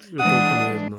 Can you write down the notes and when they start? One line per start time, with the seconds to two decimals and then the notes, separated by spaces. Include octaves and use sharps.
0.19 E3 G#3 D4 F#5 D#6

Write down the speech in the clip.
je to Nezáleží. úplne jedno,